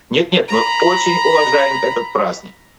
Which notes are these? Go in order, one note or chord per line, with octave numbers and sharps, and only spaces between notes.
A#5 B5